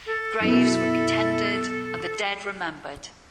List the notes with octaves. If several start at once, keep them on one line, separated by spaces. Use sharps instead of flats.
A4
F#2 B2 E4